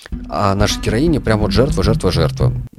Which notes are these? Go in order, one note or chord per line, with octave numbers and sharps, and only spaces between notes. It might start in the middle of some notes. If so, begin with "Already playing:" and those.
B3
C4
B3
C4
B3
G3
G3
E3
E3
D#3
C3
B2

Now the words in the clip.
А наша героиня прям вот жертва, жертва, жертва.